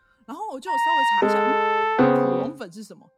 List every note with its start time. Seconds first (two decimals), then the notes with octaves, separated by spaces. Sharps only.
0.69 A#5
1.22 G#3 A4
1.98 C#3 B3 C4